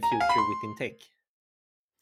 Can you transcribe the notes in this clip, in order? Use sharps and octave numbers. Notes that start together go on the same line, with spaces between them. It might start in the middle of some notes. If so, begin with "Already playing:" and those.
A#5
G#5
F5
B5
C6